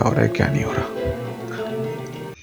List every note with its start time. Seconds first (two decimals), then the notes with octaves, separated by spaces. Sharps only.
0.09 A3 C#4 E4
0.23 F3
0.38 A3 C#4 E4
0.52 A3
0.67 C4 E4 G4 B4
0.82 A3
0.96 C4 E4 G4 B4
1.11 A#2
1.25 F#3 A3
1.40 A#2
1.54 F#3 A3
1.69 C3
1.84 D#3 G3
1.98 C3
2.12 D#3 G3